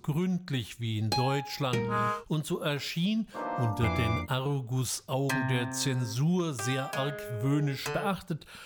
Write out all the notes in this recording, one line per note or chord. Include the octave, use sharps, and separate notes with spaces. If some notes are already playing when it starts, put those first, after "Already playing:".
G#5
A#2 G3 A3 A#4
G#3
E3 F#3 A#3 D4 D#4 C5 A5
A1 F2 E3 F3 D6 C7
C3
G4
G#3
D3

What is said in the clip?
gründlich wie in Deutschland und so erschien unter den Argusaugen der Zensur sehr argwöhnisch beachtet